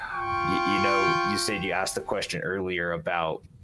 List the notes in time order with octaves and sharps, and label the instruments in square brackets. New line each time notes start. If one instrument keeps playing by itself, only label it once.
[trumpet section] F4 G5 C#6